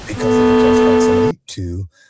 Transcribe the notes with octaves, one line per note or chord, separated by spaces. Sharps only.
B3 A4